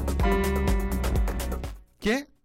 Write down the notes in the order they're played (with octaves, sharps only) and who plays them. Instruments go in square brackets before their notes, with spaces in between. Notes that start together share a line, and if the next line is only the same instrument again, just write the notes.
[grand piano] G3 F4 B5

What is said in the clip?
Και